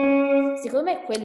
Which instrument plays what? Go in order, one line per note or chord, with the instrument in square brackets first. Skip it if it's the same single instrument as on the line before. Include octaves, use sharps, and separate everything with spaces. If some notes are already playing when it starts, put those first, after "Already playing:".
Already playing: [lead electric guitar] C#4